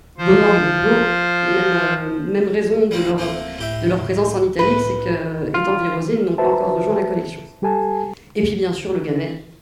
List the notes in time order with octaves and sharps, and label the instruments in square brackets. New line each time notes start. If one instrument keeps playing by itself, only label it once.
[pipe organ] F3 C5
[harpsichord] G3 A#3 C4
A3 A#3 C4
A2 G4 E5
[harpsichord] A2 [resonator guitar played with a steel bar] B4
[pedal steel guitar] F4
[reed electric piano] F#4 B4 C5 E5 A5
G3 G4 A4 G#5 A5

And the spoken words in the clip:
Beaunoir et Roublot, même, même raison de leur, de leur présence en italique, c'est qu'étant virosés, ils n'ont pas encore rejoint la collection. Et puis bien sûr le Gamay